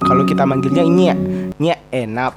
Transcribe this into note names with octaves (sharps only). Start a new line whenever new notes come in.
F#2 D#6
F#2
F#3
C#4
F#3
F#2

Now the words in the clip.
Kalau kita manggilnya Nyi, Nyi Enap.